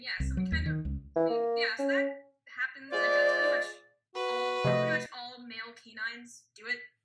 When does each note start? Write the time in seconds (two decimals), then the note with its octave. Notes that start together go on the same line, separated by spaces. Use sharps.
0.20 C2
0.37 F#3
0.52 D#2
0.66 D#3
0.85 C#2
1.16 E3
1.30 A#3
1.79 C#4
2.91 G#3 F4 C5 D5
4.15 F#4 B4
4.65 C3 F3 A3 D#5